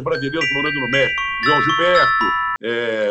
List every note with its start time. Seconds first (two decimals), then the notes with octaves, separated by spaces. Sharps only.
0.15 G6
0.41 B6 D7 F7
0.66 G6
0.93 B6 D7 F7
1.18 C#6
1.43 E6 A6
1.69 C#6
1.95 E6 A6
2.21 B5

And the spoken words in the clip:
brasileiros morando no México. João Gilberto, é,